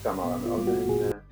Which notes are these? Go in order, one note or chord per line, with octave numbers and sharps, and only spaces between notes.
A#2 B3
F4
G3 A#3
F#4
A#2 G#4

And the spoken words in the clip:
kwam al aan de orde in